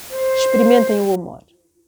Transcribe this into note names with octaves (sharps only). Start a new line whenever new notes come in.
C5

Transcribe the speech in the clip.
experimentem o humor.